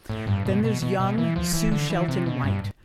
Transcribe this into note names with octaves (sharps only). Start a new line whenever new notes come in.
A2
G2
B2
B2
B2
B2
E3
F3
E3
D3
E3
C3
B2
G2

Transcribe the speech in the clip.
Then there's young Sue Shelton White